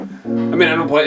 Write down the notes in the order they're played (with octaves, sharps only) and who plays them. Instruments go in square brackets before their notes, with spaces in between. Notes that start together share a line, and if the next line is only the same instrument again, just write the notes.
[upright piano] A#2 A#3 C#4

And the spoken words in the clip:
I mean, I don't blame.